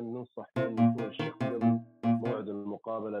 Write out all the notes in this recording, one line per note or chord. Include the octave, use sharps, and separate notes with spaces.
C3
A#2
C3
D#3
C3
A#2
A#2
C3